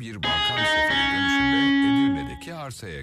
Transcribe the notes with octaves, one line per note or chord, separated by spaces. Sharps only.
G#4
D#4
C#4